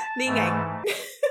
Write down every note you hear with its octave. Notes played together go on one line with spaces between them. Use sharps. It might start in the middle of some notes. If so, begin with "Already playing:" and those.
Already playing: A5
G#2 E3 A3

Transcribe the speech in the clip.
Ninguém.